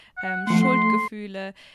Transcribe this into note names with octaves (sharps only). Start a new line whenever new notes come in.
F#5
F3 A3 F#5 C6